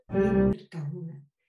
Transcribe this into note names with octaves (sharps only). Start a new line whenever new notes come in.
C2 A#2 G3